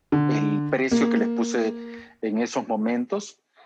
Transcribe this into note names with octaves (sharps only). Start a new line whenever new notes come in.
D3
A#3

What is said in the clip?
el precio que les puse en esos momentos